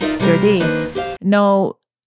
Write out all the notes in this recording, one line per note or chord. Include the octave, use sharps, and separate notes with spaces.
D#4 F4 A#4 D5 E5
C3 G3 G4 G#4 A#4 C5
D#3 A#3 D4 B4 C5
G4 C5 F5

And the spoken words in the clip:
your day. Now,